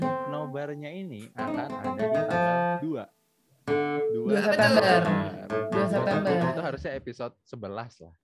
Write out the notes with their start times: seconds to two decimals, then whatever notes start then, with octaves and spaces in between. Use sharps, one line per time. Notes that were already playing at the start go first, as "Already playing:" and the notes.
0.02 C4
1.39 C4
1.47 D#4
1.54 D4
1.70 C4
1.84 C4
1.99 A3
2.15 D#3
2.31 F3
3.67 D3
4.58 A#2
4.74 A2
4.89 A2
5.05 G2
5.50 A2
5.72 A2
5.95 C3
6.11 D#3
6.27 D3
6.41 C3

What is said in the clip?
nobarnya ini akan ada di tanggal 2. 2 2 Apa tuh? September. 2 2 September. Itu harusnya episode 11 lah.